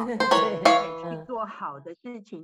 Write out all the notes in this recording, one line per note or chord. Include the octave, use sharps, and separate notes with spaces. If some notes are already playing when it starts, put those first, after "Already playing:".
C5
E3 A#4 C#5
E3 C#5 F5